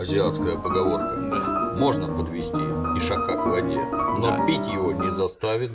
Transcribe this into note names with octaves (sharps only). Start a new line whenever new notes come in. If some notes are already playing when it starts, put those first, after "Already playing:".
D#3
G#2
G#2
G#3
C#6
G3 D#6
E4
A#2 E6
C#4
G3 D#6
E4 E6
D#6
A#2
C#4
D#3
E2
E2
A#3
D#3 D#6
E2
E2 D#6
A#3
A#3 D#6
E4
B5
A#2 C#6
C#4
A#3 A#5
E4 D#6
C#6
A#2 B5
C#4 G#5
G3 A#5
E4
G2 C#6
C#4
G3 D#6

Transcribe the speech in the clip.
азиатская поговорка. Да. Можно подвести ишака к воде, но да. пить его не заставит